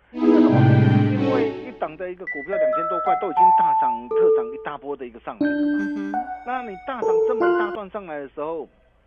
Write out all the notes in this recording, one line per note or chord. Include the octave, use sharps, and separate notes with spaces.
B3 D#4 E4 G#4
A2 C3 G3 G#3 D4 G5
C#4 D#4 F#4 A4
B6
D#5
E6
F#5
A5
A4
D4 G6
F#5
A4 A#4
F4 F5 C6 F6 F#6